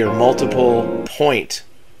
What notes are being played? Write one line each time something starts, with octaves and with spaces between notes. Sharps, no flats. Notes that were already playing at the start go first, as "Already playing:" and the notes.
A#2 F#3 A#3 C#4 F4
D#4
E2 B2 G#3 C4 D#4
A2 F3 A#3 C#4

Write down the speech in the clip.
or multiple point